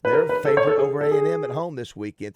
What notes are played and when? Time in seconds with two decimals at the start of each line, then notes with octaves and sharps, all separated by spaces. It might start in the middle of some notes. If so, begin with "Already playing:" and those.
0.05 B4
0.13 A#4
0.29 B4
0.45 A4
0.57 C#5
0.67 A4
0.78 G#4
1.01 A4
1.11 G#4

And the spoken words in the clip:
They're a favorite over A and M at home this weekend.